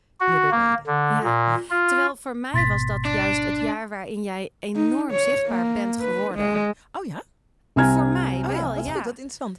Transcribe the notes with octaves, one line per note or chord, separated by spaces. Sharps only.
F#4
A#3
D3
A#2
F4
G#1 B2 C6 A6 B6
D4
D#4
C#5
A#3
B4
G#3
C2 C4 G#5 A#5 F6 G#6